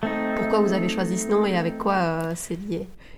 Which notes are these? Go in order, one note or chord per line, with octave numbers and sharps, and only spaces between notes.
A3 C4 D#4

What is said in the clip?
pourquoi vous avez choisi ce nom et avec quoi c'est lié?